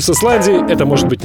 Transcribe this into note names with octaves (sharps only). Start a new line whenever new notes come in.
B5
B4 C5 D#5 G#5 A5
A3 C#4 D#4
D3 F3 C4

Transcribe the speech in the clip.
с Исландией, это может быть